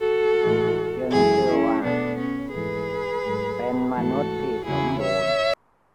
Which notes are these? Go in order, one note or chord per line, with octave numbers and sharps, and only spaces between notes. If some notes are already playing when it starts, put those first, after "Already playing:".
Already playing: F#4 A4
A2 E3 G#3
F#2 E3 G#3 E4 G#4
C#4 E4
B2 A3 B3 D4
C#4
G#2 E3 A3 G#4 B4
G#2 F#3 A3
G#2 E3 A3 F#4 A4
E2 C#3 F#3 E4 G#4
C#5 E5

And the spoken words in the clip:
จึงเชื่อว่าเป็นมนุษย์ที่สมบูรณ์